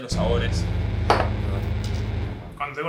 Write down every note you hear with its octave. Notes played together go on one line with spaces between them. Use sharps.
D#1 G#1 E2 F3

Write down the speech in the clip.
los sabores. Cuando tengo